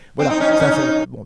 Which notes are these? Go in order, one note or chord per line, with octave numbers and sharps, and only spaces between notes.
C4
D#4
C#4
D#4
C#4
D#4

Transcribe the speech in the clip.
voilà. Ça, ça- bon,